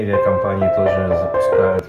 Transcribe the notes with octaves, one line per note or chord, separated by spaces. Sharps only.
C5
E5
D5
D5
C5
A#4